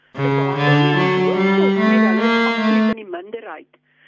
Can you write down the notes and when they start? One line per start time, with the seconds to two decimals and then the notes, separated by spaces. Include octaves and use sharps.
0.16 C#3
0.56 D3
0.98 F#3
1.38 G3
1.80 A3
2.20 A#3
2.61 A3